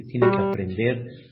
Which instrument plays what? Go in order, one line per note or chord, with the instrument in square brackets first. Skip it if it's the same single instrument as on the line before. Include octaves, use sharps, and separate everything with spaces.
[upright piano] G3 [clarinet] F#4
[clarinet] G4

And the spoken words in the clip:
tiene que aprender